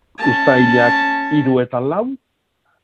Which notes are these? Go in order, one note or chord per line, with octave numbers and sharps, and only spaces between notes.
C#4 A5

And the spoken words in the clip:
ustailak hiru eta lau,